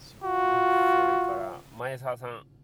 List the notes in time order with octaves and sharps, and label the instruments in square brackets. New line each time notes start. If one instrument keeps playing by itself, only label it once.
[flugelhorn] F4 [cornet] F#4